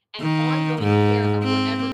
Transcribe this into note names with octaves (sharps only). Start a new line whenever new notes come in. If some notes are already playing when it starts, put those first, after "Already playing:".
D#3
G#2
C4